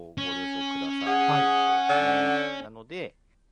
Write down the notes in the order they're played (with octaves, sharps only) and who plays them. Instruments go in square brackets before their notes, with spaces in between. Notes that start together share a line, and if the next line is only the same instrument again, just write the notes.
[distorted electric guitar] C#4
[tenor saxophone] G#4 [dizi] F#5
[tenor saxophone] D3